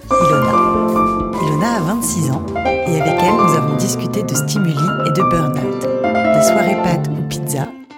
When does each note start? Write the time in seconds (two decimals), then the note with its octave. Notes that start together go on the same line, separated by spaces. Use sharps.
0.11 C4 D6
0.21 D6
0.32 A2 F6
0.42 C6
0.53 F3 D6
0.74 A3
0.96 E3 D6
1.17 E3
1.34 B5
1.38 G3 C6
1.59 C4 C6
1.80 B3
2.02 A2
2.22 E3
2.44 G3
2.56 F5
2.65 C4 G5
2.86 C3
3.00 F5
3.07 F3 G5
3.18 A5
3.28 A3 C6
3.39 D6
3.50 B2
3.71 B2
3.93 A3
4.14 C4
4.34 D3 F6
4.55 D3 F6
4.77 A3 E6
4.88 F6
4.98 C4 E6
5.19 B2 D6
5.40 B2
5.61 G3
5.83 C4
6.04 A2 F5
6.15 F5
6.24 A2 E5
6.36 E5
6.46 F3 F5
6.57 F5
6.67 A3 G5
6.78 A5
6.88 D3
7.10 D3
7.31 F3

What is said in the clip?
Ilona. Ilona a 26 ans et avec elle, nous avons discuté de stimuli et de burn-out, des soirées pâtes ou pizza,